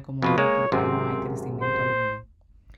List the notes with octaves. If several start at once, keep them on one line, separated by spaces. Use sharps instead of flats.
F2 B2 F4 B4
G#3 A#3 C#5
G#1 F#2 C3 C4
C5